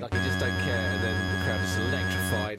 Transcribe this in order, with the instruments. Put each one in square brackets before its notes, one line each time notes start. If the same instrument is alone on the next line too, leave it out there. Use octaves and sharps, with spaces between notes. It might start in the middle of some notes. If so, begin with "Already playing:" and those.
[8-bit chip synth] F#2 G#6